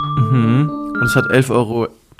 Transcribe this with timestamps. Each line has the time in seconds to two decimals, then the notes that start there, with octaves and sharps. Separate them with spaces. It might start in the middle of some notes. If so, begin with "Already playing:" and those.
Already playing: D3 D6
0.17 A3
0.43 D4
0.68 D4
0.95 G#3 F6